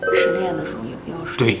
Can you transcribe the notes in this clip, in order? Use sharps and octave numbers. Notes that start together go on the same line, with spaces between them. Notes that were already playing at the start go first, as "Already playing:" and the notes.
F#4 A#4 C5 C#5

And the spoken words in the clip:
失恋的时候也不要睡觉。